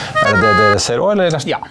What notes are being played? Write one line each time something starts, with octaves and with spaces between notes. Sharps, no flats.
D#5
C#5
A#4
G#4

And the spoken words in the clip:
Er det det dere ser òg, eller ja.